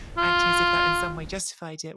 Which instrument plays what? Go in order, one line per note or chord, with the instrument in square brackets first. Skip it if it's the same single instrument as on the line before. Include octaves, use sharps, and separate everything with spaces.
[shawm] F4